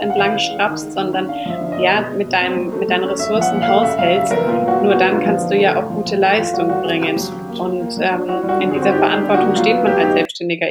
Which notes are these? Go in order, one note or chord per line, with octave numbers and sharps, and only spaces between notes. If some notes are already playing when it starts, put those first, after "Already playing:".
C#3 F5
F#5
E3 F5
C#3
G#3
D#3
G#3
D#3
C#4
D4 F5
F3 E5
D3
A#3 D#5
B2
G#3
B2
C4
F#3
A3
F#3
C#4
C#4 E5
F3
F#5
A#2
A3 F5
C#3 E5
F#3 F5
C#3 E5
B3 A#4
A#2 F4
F#3
F#4
A#2
B3 F#4
D3 F4
F3
D3
A3
A2
F3
A2
A3
E3 F4
G3 F#4
E3 F#4
C4 G#4
C#3 G4
F#3
C#3
A#3
F4
A#3
F#3
D4
E4 F#4
G3
F#4
D3
C4 G#4
F#4
D#4 G4
G3
G#4
D3
F#4
A#3
F#3 F4
B3
F#3 G4
D#4 G4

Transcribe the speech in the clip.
entlang schraubst, sondern ja, mit deinem, mit deinen Ressourcen haushältst, genau. nur dann kannst du ja auch gute Leistung bringen. Absolut. Und ähm, in dieser Verantwortung steht man als Selbstständiger